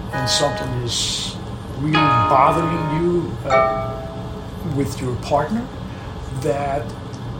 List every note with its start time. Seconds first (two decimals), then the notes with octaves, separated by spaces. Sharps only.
0.13 B4 D#5 G#5
1.95 D4 D#4 F4 G#4
3.50 G#4 E5 G5 E6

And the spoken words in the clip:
and something is really bothering you uh, with your partner, that